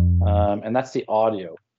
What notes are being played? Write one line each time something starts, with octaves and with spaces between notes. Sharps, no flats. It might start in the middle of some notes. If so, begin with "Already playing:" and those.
Already playing: F2